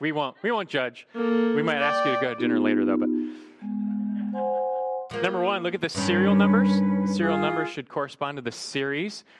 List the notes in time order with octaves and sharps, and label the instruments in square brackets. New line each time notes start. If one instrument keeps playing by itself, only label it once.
[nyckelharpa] A#3 A4
D5 G5
[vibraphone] B3 D#4 F4 G4
G#3 B3
C5 F#5 G#5 C6
[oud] F3 A#3
[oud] G2 D#3 [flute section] C#4 B4
[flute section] F4 G#4 D#6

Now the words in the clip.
We won't, we won't judge. We might ask you to go to dinner later, though. But Number one, look at the serial numbers. The serial numbers should correspond to the series.